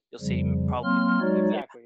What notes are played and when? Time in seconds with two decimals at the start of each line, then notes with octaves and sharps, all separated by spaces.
0.21 F2 C#3 F3 G3
0.83 F#3 A#3 C4 C6 F6
1.20 F#3 G#3 D#4 F#4 C#5 D5